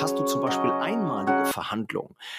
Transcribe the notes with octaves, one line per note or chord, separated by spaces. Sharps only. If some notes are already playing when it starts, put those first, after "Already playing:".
Already playing: C#3 F#3 C#4 G#4 B4 C#5
C#3 F#3 C#4 D#5
C#3 F#3 C#4 F#5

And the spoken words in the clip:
Hast du zum Beispiel einmalige Verhandlungen,